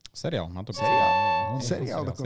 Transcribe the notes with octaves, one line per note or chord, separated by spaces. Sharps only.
C#5 A5